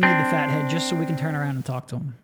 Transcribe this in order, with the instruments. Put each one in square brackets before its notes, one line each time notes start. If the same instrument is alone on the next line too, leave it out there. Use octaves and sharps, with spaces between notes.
[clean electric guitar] C4 D4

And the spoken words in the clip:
need the fat head just so we can turn around and talk to him.